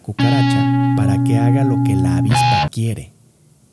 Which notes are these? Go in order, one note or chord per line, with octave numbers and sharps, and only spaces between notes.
B2 C#4
D2 G#5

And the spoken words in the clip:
cucaracha para que haga lo que la avispa quiere.